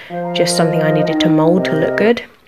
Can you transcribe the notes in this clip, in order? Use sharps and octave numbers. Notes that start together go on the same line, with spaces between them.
F3 C5 F5
F5 A#5
C5 F5
A#4 D#5
D#3
C3 A#4 D#5